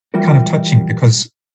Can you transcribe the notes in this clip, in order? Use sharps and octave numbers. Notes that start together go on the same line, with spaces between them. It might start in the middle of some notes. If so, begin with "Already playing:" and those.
E3 G3 F4 F#4 A#4